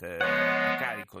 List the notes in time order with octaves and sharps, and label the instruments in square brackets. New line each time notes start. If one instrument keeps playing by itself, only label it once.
[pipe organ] F3 G#3 B3 [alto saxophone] C#5 [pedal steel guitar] F#5